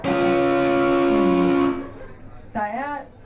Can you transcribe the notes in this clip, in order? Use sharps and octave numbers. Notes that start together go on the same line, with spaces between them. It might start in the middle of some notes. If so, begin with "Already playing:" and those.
C#4 F4